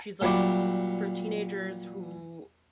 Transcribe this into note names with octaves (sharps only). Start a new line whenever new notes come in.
A#2 F#3 G3 E4 D6